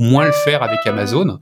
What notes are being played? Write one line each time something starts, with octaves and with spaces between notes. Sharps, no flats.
D5
E5
B3